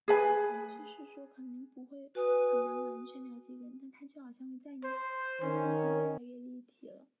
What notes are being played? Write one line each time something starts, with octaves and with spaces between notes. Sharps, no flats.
G#4 B4 G#5
F#4 B4 G#5 D#6
C5
D#3 C#4